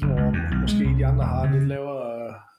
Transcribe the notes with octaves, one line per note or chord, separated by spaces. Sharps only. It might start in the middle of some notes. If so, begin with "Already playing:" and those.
F#1
C#2
E2
B1
G#3
C2
E1
C#3